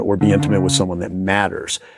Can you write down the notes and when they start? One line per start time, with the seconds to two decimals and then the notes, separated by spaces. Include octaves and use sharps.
0.21 D3
0.30 C#3
0.40 D3
0.49 C#3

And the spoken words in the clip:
or be intimate with someone that matters.